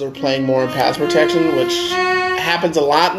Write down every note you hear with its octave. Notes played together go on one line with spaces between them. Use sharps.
C#4
D#4
F4
F#4